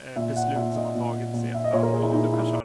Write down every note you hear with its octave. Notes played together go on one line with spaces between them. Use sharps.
A#2 E5
F#5
A#2 E5
D#5
A#2
A#2
E5
D#5
A#2 C#5
A#4
G#4
E4
A#2 D#4
E4